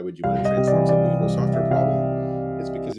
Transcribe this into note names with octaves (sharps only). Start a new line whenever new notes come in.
C2 F5
C2
D#5
C3
E3 D5
E3 D5
C3
C2
C2
C2 E5
C3 F5
E5